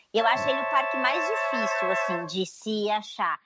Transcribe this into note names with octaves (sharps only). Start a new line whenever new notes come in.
C5 C#5 E5 A5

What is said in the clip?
Eu acho ele o parque mais difícil, assim, de se achar.